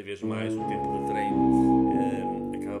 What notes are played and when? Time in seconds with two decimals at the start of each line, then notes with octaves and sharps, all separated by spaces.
0.22 A2
0.58 C#2 G#5
1.29 C2
1.89 G1